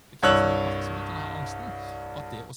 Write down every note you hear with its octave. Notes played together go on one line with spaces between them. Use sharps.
C2 G2 C#5 E6 F#6 F#7